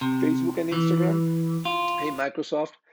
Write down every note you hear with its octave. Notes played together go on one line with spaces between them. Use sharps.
C3
E3
F4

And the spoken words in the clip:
Facebook and Instagram. Hey, Microsoft,